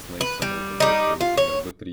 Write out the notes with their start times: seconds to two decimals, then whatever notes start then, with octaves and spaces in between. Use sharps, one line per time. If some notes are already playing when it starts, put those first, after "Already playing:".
0.21 B4
0.42 G3
0.80 G3 D#4
1.21 F4
1.37 C#5